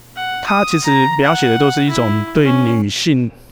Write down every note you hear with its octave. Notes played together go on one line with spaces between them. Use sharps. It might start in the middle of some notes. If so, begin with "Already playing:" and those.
F#5
D#6
A#5
F#5
E4
C#4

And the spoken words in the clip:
他其实描写的都是一种对女性